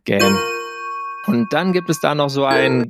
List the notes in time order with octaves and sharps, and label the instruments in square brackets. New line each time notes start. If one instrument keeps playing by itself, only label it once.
[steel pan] F4 A#4 [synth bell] C#6 G6 D#7
[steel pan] E4 A4 A#4 [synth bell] G#6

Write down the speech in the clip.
gähn. Und dann gibt es da noch so ein